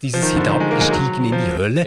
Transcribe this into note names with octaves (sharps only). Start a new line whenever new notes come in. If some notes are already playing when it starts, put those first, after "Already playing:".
F3
D#3
D3
D#3
G#3
A#3
G#3
F#3
F3